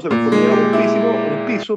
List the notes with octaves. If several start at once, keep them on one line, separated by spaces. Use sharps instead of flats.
A#2
G#3
G4
E4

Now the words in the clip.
se les ponía un, písimo, un piso